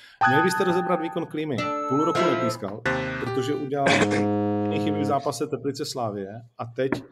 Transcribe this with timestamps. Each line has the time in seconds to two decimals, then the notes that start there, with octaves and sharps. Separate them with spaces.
0.21 G5 A5 D#6 F#6 G#6
1.58 D4 A4 E6
2.15 F3 D#4 E4
2.86 D#2 C3 C5 F#6 A6 B6
3.27 G4
3.84 G#2